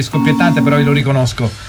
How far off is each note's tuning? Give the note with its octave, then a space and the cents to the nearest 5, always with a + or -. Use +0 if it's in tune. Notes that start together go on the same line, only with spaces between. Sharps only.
A#3 +0 C#4 +0